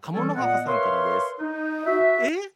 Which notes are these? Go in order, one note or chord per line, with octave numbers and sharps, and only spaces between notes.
E3 G3 C4 C#4 A4
A#2 B3 D#5 F#5
A#4 B4 C#5 E5 F5 C6
D#4
F#4 E5